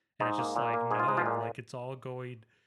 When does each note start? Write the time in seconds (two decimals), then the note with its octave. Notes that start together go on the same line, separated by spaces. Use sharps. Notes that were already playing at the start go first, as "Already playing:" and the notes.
0.20 G#2 D#4
0.39 A#3
0.56 A#2
0.74 A#3
0.91 G#2 G#4
0.99 F4
1.08 G#3 D#4
1.17 F3 F4
1.26 A#2